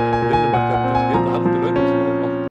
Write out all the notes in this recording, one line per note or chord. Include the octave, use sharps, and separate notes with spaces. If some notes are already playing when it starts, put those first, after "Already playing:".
Already playing: A#2 G#5
G#5
A#2
G#5
A#2 F#5
F#5
C4
G#5
F3 A#5
F3
C#4